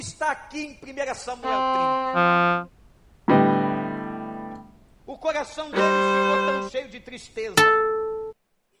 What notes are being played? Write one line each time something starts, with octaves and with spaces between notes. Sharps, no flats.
C4
F3
A2 D3 G3 B3 D#5
G3 C5
A4